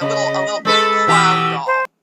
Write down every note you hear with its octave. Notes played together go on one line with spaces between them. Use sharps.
C#3 D#5
G#3 A4 B4 E6
B2 E3 G4
C5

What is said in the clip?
a little a little clown doll